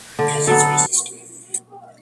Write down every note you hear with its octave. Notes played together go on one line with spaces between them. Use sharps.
D3
F#3 B3 A4